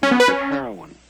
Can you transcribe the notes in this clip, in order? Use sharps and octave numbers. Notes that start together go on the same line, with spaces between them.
C#4
B3
B4
C#4